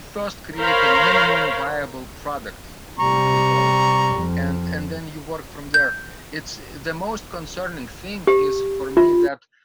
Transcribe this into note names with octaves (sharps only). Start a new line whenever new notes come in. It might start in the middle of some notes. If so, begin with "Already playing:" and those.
A#4 C5 C#5 F5 A#5 B5
C3 G3 A#5 C#6
F2
G6
G4
F4